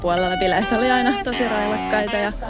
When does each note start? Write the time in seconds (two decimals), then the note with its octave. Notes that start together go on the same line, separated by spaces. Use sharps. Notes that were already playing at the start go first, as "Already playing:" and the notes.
0.17 F#5
0.62 G4
1.33 F#2
2.07 A#3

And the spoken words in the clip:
puolella bileet oli aina tosi railakkaita ja